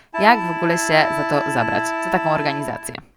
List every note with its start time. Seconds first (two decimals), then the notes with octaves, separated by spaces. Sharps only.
0.14 E4 A5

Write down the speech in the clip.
jak w ogóle się za to zabrać, za taką organizację.